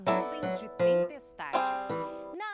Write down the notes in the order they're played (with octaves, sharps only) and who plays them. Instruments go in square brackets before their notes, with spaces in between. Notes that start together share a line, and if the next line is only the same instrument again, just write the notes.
[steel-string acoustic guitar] F#3 [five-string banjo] B3 E4 A4 D5
[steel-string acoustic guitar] F#3
F3
[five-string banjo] G3 C4 F4 G#4 C5
[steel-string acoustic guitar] E3